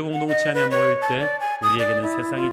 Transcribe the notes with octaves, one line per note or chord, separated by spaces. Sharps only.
F#5
D#5
B4
C#5
A5
D5
G#5
D#6
D5
E4
F4